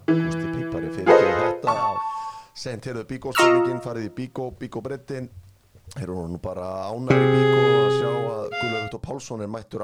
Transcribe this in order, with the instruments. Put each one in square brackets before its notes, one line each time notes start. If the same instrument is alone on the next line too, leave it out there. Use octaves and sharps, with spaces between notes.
[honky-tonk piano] E3
F4 G#4 A4 B4 C5 D#5
A5 C#6
[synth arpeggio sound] F4 D#5 A#5 C#6 E6 F6
[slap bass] C3 [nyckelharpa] G#4
[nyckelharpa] F5